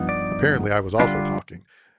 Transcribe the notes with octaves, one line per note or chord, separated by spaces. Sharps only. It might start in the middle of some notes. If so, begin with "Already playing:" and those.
Already playing: G2 F3 B3 D#4
D5
D3 G3 D4 F4